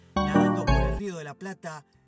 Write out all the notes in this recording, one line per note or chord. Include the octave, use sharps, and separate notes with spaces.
D2 G3 F#5 C#6
A#2 D#3 G3 A#3 D4 F#4
A1 C3 A3 C#5 G#5 G6